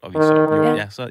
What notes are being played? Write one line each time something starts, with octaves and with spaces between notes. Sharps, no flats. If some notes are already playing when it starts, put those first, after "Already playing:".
D#3
D#3